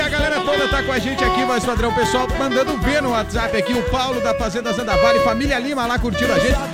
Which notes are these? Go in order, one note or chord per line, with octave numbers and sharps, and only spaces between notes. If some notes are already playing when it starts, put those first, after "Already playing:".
D4
F#4
G4
F#4
A4
G4
F#4
E4
G4
F#4
B3
F#4
G4
C#5
C#5
B4
D5
C#5
D5
C#5
D5
C#5
D5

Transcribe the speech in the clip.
A galera toda tá com a gente aqui, voz padrão. Pessoal mandando ver no WhatsApp aqui. O Paulo da Fazenda Zandavari, família Lima lá curtindo a gente.